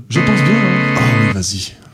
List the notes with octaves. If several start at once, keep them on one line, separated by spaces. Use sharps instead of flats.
C#3 A3 B3 D#5 C6